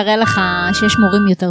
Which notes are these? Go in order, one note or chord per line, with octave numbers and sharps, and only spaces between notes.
F#1 F2 D#3 D6 F#6 G6